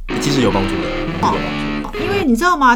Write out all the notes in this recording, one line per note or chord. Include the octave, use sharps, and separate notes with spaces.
G#3 A3 B3 C4 D#4 F#4
E2 G3 E4 A#5
D#4 F4 G4 C5
F#2 E3
A3 D4
G2 A#2 G#4